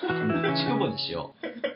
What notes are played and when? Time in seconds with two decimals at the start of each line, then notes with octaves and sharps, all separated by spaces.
0.10 E3 F#4
0.29 E3 E4
0.48 C#3 C#4
0.67 C#3